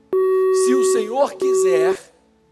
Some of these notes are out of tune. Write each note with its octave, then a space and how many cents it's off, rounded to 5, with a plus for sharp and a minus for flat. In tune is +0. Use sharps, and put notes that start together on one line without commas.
F#4 +30
F#4 +40